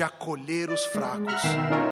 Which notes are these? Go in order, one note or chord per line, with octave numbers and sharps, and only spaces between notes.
D5
G#3
E5 F#5 A#5 B5 F6 F#6
B2 D#3 E5 G5 C7 E7
C#4 D#4 F4 A#4 C#5